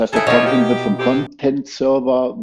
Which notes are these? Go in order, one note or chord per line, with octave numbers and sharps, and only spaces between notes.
C#3 E4 G#4 A4
B2 F3 A#3 C#5
G4
F2 C4 G4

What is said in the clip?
heißt, der Content wird vom Content-Server